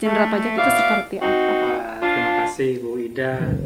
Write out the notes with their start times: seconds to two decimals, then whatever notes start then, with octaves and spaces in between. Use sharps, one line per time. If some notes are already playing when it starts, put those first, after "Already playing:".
0.06 A3
0.58 B2 E4 D5 F5
1.21 C4 D#4 F#4
2.01 F3 D4 F4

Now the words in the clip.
Jenderal Pajak itu seperti apa? Wah, terima kasih Bu Ida.